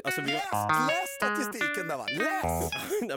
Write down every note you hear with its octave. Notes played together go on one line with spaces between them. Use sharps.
F#4
F5
G#2
D#3
C#5
G#3
D4
D5
D#4
E2
G#5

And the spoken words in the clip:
Alltså, vi Läs, läs statistiken där va, läs! nej,